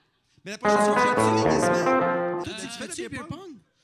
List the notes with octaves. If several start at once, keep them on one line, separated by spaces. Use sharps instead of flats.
G#3
G#3
B3
A2
D#2
F3
C4
F3